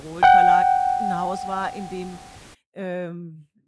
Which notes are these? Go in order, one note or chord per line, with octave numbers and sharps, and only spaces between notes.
F#5 G5